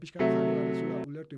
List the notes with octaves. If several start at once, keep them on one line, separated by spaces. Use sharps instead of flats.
C3 F#3 A3